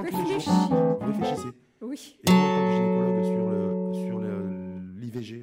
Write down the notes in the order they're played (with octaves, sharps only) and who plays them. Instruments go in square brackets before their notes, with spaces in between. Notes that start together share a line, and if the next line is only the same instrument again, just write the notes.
[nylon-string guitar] C#3 D#4 E4 A5
F#3 G#3 C4 D4
D3 E3 A3 C4 G4 G#4
G#3 A3 C#4 G#4
B3 A4 C5 C#5 F5 G5
G#4
[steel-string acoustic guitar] F#3 A4